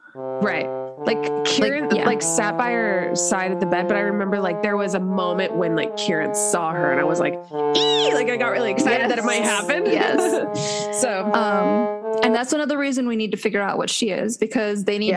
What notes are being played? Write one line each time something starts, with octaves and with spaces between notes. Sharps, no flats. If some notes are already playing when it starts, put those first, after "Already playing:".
C3
D3
D3
E3
F3
F3
G#3
G#3
A3
G#3
F3
D3
C3
G#3
F3
A3
G#3
G#3
A3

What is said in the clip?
Right. Like Kieran yeah. like sat by her side at the bed, but I remember like there was a moment when like Kieran saw her and I was like, ee! like I got really excited that it might happen. Yes. so um, and that's another reason we need to figure out what she is because they need